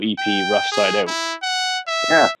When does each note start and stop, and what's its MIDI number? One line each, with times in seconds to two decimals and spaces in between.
0.18 0.69 79
0.72 1.01 68
1.07 1.35 64
1.43 1.79 78
1.88 2.31 76